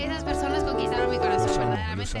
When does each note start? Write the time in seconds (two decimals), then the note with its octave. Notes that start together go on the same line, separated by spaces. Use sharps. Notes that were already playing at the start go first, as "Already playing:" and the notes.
0.03 C#4 E4
0.26 D4 F#4
0.50 E4 G4
0.74 F#4 A4
0.97 G4 B4
1.21 F#4 A4
1.45 D4 F#4